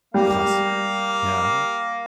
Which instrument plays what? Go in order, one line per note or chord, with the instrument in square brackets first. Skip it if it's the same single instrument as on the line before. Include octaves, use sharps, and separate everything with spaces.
[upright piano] G3 [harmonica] A#3 F5